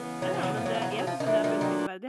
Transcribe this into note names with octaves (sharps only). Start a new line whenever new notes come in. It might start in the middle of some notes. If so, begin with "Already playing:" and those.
Already playing: C#3 E3 G#3 B3
F#3
F3
F#3
F3
F#3
F3
F#3
F3
F#3
F3
D#3
A#2 E3 F#3 A3 D4
D#3
D#3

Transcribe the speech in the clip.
ja ja, men det, jeg syns jo det er beundringsverdig.